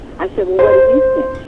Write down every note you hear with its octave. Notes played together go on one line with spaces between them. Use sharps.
C5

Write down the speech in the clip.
I said, well, what do you think?